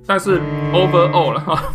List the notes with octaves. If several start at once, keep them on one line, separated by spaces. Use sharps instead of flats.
D3 D#3